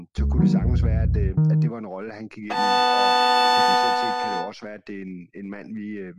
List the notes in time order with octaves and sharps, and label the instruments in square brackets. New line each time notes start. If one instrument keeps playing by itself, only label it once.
[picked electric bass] C#2
D#3 F#3 G3 A#3
A#1 E2
D#3
[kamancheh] B3 A5